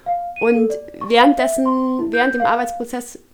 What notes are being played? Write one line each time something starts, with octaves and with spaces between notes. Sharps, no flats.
F5
D#7
A4
D5
C#6
F5
E5
C6
E4
G6
F5